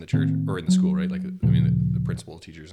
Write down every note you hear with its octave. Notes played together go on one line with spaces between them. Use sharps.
A2 D#3 A#3 C4
F#3
D2 A#2 C#3 F3